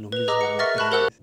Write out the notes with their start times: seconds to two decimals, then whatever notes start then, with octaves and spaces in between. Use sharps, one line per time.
0.12 B4 F7
0.28 G#4 B4 D#5 A#5 D6 E6
0.41 B4 F#5 C#7
0.59 A#4 E5 C#6 F6 A6 A#6
0.78 A5 B5 C#6 F#6
0.91 G4 A#4 C5 F#5 E6 F#6